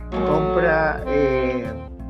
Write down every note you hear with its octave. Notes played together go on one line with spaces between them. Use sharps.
D#2 G#2 D#3 F#3
A3
C4